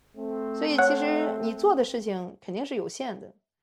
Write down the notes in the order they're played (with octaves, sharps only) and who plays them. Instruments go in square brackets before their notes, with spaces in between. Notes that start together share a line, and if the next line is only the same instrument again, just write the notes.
[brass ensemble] A3 C4
[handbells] C#5 F#5 F#6